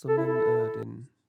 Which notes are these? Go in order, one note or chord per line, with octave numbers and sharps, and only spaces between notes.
A4
E4
A4